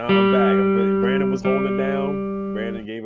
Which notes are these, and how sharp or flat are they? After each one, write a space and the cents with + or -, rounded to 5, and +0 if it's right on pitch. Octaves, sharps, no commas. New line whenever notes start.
G3 -10
G3 +5